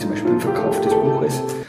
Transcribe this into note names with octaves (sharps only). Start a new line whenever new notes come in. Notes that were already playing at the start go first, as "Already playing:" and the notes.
Already playing: A2 F3 D4 D#4 F4
F3 F4
G4
A3
G4
G4
A3 A4
C3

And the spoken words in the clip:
Zum Beispiel beim Verkauf des Buches